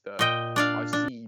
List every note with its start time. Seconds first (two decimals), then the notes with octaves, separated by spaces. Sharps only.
0.19 A#2 D#5 G5
0.56 D4 D5 F5
0.93 D4